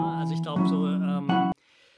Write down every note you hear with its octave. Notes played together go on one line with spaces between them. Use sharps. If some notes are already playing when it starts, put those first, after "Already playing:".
Already playing: E3 B3 E4 G#5
F#3 C#4 E4
F#3 C#4 E4 F#5